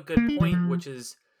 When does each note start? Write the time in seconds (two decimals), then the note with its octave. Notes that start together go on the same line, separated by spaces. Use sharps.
0.17 A#3
0.28 D4
0.40 E3
0.52 F3